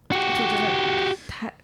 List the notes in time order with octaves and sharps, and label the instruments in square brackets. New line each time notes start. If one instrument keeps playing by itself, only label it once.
[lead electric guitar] F#4 G4